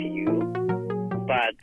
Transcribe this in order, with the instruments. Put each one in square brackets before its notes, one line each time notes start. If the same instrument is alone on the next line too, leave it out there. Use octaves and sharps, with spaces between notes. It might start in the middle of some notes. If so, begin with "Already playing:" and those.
Already playing: [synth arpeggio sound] F3 D#4
A#2 F3 E4
F4
F#4
A#2 F#3 A#4
G#4
A#2 F#3 G4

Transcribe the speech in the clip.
to you, but